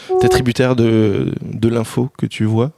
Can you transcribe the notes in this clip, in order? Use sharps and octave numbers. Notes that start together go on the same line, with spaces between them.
F#4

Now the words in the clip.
tu es tributaire de, de l'info que tu vois?